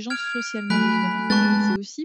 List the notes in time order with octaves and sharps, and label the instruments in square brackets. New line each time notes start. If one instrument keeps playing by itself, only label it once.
[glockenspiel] F6 G#6 D7 F7
[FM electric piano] F#3 A3 [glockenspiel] G#5 B5 F#6 B6 D7
[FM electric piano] G#3 B3 [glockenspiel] A5 C#6 F#6 A6